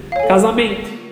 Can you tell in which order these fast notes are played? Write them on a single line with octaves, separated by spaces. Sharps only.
F5 C#5 G#5 A4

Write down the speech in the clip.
casamento,